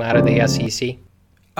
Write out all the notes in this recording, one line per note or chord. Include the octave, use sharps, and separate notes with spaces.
C#2 C#3 F3 A3 C4 D5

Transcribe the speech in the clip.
out of the SEC?